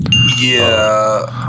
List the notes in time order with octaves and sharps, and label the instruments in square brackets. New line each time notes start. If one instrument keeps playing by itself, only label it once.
[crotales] F7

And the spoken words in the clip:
yeah,